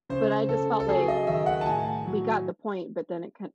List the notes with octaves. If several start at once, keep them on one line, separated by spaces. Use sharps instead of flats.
C#3 C5
C#3 A4
A4
F#3 G#4
D#5
D#3 E5
F#5
A5
A2 G#5
F#3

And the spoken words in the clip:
but I just felt like we got the point, but then it